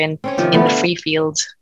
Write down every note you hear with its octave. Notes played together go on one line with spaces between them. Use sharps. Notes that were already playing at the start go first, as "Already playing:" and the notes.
C4 C#4 C#5
C3 D#3 F3 G4
D3 A3 B3
F5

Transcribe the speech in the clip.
in in the free field